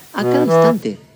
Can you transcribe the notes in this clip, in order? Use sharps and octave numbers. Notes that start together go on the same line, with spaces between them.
B2
E3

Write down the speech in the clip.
A cada instante.